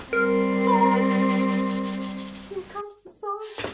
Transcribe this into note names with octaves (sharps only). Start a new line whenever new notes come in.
G3 C4 A#4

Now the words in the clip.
Salt. Hier comes the salt.